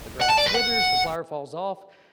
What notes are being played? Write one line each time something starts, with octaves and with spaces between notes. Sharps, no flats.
F#5
A5
D5
B4
F#5